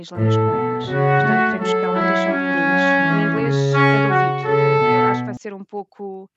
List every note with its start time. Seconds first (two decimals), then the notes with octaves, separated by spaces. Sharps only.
0.16 A2 A4
0.52 B2
0.88 C#3 F#4
1.23 A3
1.59 F#3 A4
1.95 F#3 E4
2.30 C#4
2.66 F#3
3.01 E3
3.37 C#3
3.73 C#4
4.09 F#4
4.44 C#3 A4
4.80 B2